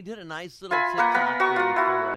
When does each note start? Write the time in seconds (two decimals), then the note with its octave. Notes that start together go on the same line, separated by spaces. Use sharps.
0.71 F4 E5 G#5 B5
0.98 A#3 A#4 B4 F#5
1.14 B3 A#4 B5
1.40 F#4 C#6 D#6
1.56 F4 F#5
1.76 E4 F#4